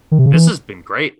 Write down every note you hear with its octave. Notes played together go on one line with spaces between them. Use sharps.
D#3
C3
C#3
E3